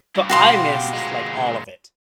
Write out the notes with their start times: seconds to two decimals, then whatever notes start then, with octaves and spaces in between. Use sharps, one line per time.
0.15 G2
0.29 B2 F#4 G4 F5 C6
0.93 A#2 G#3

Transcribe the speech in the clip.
so I missed like all of it.